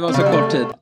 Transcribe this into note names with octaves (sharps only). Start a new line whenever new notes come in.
C4
C#3
G3
F#3
A3